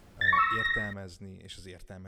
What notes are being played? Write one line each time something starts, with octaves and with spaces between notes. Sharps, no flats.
A6
A#6
C#6
E6
A#6